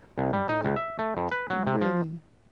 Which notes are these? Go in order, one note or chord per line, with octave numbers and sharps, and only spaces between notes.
C2
G3
D#4
C#2
E5
A3
F2
B4
F#3
C3
F3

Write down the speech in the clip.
But really,